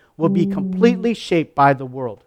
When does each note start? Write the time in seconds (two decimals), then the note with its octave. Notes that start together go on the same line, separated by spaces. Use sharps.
0.23 G3
0.57 F#3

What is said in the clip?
will be completely shaped by the world.